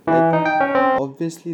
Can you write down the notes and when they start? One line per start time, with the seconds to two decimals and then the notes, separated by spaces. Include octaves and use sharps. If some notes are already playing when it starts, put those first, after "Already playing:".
0.07 E3
0.33 D#4
0.46 G5
0.60 C#4
0.75 C4